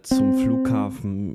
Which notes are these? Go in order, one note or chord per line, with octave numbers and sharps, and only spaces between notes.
C4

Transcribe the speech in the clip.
zum Flughafen